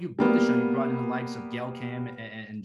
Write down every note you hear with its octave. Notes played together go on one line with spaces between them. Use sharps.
G3 A#3 B3